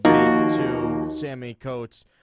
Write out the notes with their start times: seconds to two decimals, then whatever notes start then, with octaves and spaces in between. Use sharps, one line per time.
0.05 D#2 F3 A#3 D#4 F#4 A6